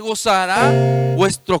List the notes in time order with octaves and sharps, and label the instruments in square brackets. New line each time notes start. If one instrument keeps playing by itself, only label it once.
[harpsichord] C3 A#3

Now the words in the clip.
gozará vuestro